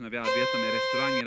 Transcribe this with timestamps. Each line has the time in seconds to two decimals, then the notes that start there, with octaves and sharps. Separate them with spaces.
0.24 C5